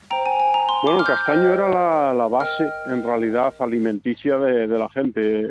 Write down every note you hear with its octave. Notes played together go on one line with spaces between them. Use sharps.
C5 G5 A#5
G#5
G#5
A#5
C6
D6
F6
G6
C5 D#5 G5
A#4 D#5 G5 F6